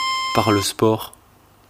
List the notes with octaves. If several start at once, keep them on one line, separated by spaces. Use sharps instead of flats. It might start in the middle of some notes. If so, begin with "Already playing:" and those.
Already playing: C6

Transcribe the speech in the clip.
par le sport